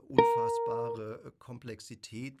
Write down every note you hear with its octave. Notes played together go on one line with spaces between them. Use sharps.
A#4